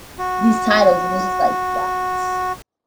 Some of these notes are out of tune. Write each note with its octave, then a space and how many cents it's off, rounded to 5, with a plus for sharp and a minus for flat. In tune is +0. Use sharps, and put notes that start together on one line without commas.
F#4 -10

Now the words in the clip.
these titles, and this is like, what?